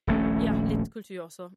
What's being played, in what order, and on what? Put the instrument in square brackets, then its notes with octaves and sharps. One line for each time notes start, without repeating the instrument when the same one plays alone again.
[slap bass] D#1 A#1 A3 C#4